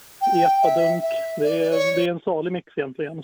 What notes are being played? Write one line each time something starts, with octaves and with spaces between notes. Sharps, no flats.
G5
E5
E5
D5
D5
C#5